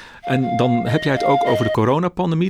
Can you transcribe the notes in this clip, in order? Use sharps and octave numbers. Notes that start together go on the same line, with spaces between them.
F5
F5
D#5
F5
D#5